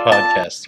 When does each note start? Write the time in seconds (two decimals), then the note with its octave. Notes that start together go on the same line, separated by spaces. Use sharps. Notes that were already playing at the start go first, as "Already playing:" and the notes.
Already playing: F4 A4 D5
0.12 A5